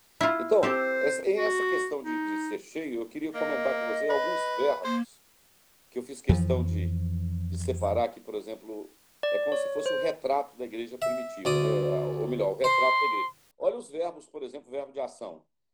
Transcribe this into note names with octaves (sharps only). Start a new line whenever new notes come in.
E4 F4
C4 G4 A4 C5
F#4
D#4
A#3 D#5
B4
A#3 C5
F2 E3 F3
D5
C#5
C5
E5
D2 D5 D#6
C5 C6